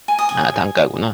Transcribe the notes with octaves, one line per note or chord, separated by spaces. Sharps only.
G#5
D#6
G#5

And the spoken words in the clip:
아, 단가구나.